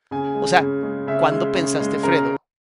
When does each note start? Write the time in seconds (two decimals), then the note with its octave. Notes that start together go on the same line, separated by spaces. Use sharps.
0.11 C#3 G#5
0.35 G#3
0.59 C#3
0.83 G#3
1.07 C#3 E5
1.32 G#3
1.56 C#3
1.80 G#3
2.03 C#3 A#4